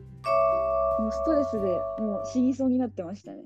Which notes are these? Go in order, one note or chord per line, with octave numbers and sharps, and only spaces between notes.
C#5 E5 C#6 D6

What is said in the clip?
もうストレスでもう死にそうになってましたね。